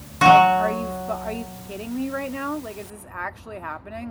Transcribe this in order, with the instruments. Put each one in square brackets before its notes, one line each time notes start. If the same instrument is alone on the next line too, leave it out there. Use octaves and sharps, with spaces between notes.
[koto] F#3 F#4